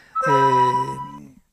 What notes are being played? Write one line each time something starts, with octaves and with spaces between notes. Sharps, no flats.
E6
C5
B5